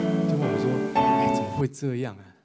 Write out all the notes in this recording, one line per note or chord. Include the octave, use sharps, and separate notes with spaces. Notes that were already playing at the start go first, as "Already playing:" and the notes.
Already playing: F#2 E3 A3
D2 D3 G3 D4
C#2 B2 A3 C#4 A5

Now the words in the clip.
就问我说：诶，怎么会这样啊？